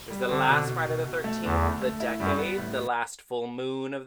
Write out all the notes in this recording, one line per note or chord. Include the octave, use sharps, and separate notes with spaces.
G3
D3 C4
B2
B2
B2
B2
A3
E2 D3
A3
A3
E4
F#2 G3
B3
A2